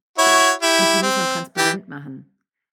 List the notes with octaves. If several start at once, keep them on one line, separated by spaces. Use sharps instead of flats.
E4 F#4 C#5
E4 G4
C4
E3 G4